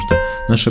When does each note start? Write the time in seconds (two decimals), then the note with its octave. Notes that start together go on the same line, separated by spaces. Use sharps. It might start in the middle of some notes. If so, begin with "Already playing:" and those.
Already playing: A#5
0.11 C5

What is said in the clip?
что наша